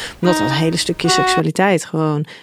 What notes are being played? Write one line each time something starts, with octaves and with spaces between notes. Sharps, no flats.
D#4
F#4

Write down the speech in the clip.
Dat dat hele stukje seksualiteit gewoon